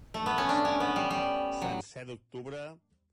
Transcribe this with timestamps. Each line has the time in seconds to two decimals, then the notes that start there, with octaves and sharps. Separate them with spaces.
0.14 A3
0.26 B3
0.38 C#4
0.49 D4
0.65 C#4
0.80 B3
0.96 G3
1.10 G3
1.62 F#3